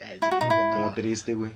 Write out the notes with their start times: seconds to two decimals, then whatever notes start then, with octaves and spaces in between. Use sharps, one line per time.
0.22 E4
0.31 F#4
0.41 D#4
0.50 E4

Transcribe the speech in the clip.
Ay, sí, no. Como triste, güey.